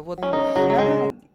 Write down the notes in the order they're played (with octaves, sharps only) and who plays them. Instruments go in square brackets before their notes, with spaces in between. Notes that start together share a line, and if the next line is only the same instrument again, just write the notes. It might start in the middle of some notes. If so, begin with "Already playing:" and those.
[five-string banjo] C#4
[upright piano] C#4 [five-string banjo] D#4
[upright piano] C#3 [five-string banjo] F#3
[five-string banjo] F#3
[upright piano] C#3 [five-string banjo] G#3